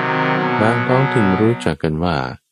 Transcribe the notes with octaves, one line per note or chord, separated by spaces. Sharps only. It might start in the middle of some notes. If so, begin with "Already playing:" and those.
Already playing: C3 D#3 F#3
B2 F#3
B2 F#3